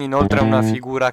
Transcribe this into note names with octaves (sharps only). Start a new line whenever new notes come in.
G2
G#2
A2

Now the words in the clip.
inoltre è una figura